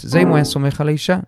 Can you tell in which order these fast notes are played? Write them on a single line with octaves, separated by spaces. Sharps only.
C4 E3 G#3 B2 D3